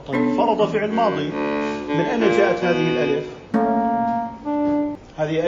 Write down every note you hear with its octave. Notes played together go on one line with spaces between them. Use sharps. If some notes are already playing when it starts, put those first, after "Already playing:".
B3 C#4 D4 A4 C#5 A5
E3
F#2
D2
D3
A#2
B2
A3 A#3 C#4
D4